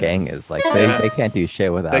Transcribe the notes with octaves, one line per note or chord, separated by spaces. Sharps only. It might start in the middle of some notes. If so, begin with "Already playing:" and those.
C#5
E4
D4
D#5